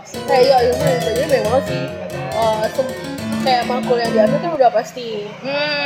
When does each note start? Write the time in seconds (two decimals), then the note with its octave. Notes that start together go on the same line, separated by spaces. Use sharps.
0.14 A#2 B4
0.28 B4
0.36 F3
0.43 C5
0.57 E2 C#5
0.72 D#5
0.79 C#3 E3
0.87 F5
1.00 E2 E5
1.16 D5
1.23 C#3 E3
1.29 C5
1.45 F#2 D#5
1.66 C#3 F3
1.88 F#2
2.10 C#3 F3
2.31 G#2 F5
2.42 E5
2.53 F3 D#5
2.64 D5
2.74 G#2 C5
2.89 F#4
2.97 F3
3.04 C#4
3.18 A2 D4
3.32 D4
3.40 F3
3.47 E4
3.61 A2 F#4
3.83 F3 E4
4.05 A2 C4
4.27 E3